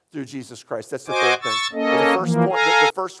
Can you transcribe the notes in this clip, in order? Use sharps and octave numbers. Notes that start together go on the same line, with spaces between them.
F#4 C5 D#5 G#5 D6
C#6 E6 A6
A#3 C#4 A4 D#5
E3 F3 A#3
A4 F5 G#5 A#5